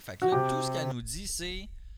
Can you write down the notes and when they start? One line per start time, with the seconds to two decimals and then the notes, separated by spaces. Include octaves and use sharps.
0.22 F#4
0.32 C3 G4